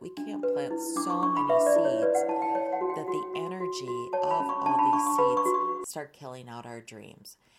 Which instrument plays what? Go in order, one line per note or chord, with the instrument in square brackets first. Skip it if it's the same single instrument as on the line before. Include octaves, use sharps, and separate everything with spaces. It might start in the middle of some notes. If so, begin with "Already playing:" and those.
Already playing: [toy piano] F#4
D4
B4
E4
D4 D6
C#6
D4 C#6
B5
B4 E5
D5
E4
C#5
B4 D5
F#5
E4 A5
G5
C#5 G5
F#5
F#4
G5
F#4
F#4
F#4
F#4
C#5 A5
B5
C#4
C#6
D4 A5
B5
D4 C#6
C#6
B4 B5
C#6
F#4
C#6